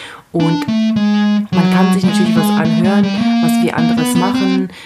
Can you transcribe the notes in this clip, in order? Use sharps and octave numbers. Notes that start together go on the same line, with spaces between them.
D4
A3
G#3
F#3
G3
G#3
A3
G#3
A3
G#3
G3
A3
A#3
A#3
B3
B3
C4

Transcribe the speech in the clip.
Und man kann sich natürlich was anhören, was wir anderes machen,